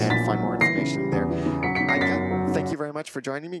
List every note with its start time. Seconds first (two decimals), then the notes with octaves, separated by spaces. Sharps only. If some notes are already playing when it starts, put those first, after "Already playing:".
Already playing: A#1 A#2 E3 F#3
0.10 A#1 A6 B6
0.27 F#3
0.45 A#2
0.61 E3 A#6 C7
0.78 C#3
0.95 G3
1.12 E2
1.30 E3
1.46 C#3
1.63 F#3 B6 C#7
1.75 B6 C#7
1.80 C#3
1.89 A#6 C7
1.97 F#2 A6 B6
2.14 F#2
2.31 F#3
2.48 C#3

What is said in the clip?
and find more information there. Eike, thank you very much for joining me.